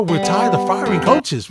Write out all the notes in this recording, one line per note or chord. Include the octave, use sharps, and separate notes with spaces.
G3
B3
F2
F3